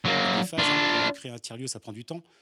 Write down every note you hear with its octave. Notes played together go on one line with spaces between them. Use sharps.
F#3 A#3
D4 F4